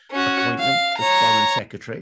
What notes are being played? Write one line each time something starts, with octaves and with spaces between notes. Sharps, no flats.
C#4 F#4
F5
C#5 A#5